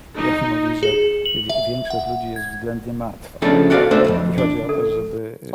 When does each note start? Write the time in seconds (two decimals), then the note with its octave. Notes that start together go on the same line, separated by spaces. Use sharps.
0.17 D#4
0.83 G#4
1.26 F#7
1.50 E5
1.90 F#5
2.36 G#6
3.42 C#3 F3 A3 D4 A4
3.70 F#4 A4 D5 D#5 F5
3.91 A3 D4 A4 C5
4.04 B1 F2
4.38 D4
4.69 A4